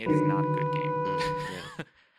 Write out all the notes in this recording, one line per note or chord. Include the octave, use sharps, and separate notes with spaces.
D3 D#3 F#3 B4